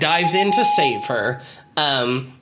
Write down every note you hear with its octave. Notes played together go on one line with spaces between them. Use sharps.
G#5
G#5
G#5
G#5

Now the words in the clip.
dives in to save her. Um,